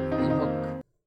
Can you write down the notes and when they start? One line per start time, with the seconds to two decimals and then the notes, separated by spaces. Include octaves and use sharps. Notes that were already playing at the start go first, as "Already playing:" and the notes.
Already playing: F2 D#3 C4 G4
0.12 D#4
0.18 F2 D#3 C4
0.30 D#4
0.42 A#3
0.55 C4